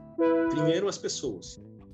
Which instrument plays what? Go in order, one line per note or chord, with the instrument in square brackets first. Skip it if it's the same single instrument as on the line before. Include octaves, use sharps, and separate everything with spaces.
[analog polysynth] E4 B4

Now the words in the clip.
primeiro as pessoas,